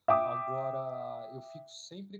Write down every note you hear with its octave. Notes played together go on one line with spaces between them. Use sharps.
E5 G5 D6 D#6